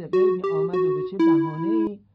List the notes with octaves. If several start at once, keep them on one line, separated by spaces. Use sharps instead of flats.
F#4
G4
F#4
E4